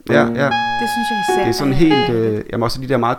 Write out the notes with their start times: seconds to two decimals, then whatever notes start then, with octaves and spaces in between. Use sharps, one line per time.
0.09 A#2
0.51 G#5
1.28 F#4
1.90 G#4